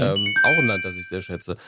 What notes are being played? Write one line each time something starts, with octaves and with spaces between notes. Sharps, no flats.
F#7
C#7
G6
D7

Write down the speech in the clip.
Ähm, auch ein Land, das ich sehr schätze.